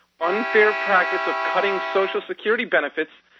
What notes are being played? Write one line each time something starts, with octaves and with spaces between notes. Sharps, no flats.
C#4 E4 G4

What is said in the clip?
unfair practice of cutting Social Security benefits